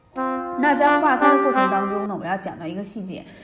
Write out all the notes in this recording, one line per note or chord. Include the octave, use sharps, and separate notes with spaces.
C4 F4
D4
D4 G4
C4 G4